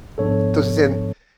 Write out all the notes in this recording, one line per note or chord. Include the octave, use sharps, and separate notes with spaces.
G#2 F3 B3 D4 A4 C#5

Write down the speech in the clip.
Entonces, en,